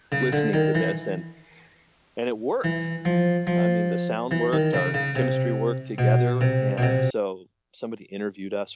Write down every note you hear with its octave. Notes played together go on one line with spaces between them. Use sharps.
C#3
D3
D#3
E3
E3
F3
F3
E3
D#3
C#3
C#3
C3
B2
C3
B2
C3